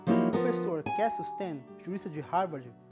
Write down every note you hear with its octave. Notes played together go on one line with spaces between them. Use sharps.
F3 F#3 A#3 D#4 E4 G4
F3 B3 A#4
G#5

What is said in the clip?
O professor Cassius Stan, jurista de Harvard,